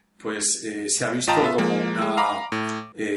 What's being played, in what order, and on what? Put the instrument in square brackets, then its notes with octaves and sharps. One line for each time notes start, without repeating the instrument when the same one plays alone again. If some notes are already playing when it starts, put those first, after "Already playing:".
[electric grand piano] A1 F4 D#5 G5 A5 A#5
B3 F4 E5
F3 G#3 A#3
G#3
F5 A#5 B5 D6
A2